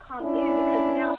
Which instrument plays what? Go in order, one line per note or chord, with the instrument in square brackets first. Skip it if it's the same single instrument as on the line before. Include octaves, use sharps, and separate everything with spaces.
[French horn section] C#4 D4 E4